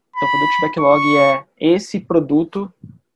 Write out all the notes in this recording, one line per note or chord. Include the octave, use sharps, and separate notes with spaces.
B5
C#6